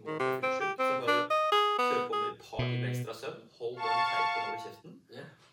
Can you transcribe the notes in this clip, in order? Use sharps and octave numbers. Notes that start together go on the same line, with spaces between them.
D#3
C3
C4
G4
C4
D4
D#5
G#4
B3
G#4
B2
F5 A5 C#6